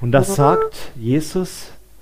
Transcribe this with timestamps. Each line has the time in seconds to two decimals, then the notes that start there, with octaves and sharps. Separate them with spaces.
0.16 F#3
0.27 G3
0.38 A4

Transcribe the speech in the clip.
Und das sagt Jesus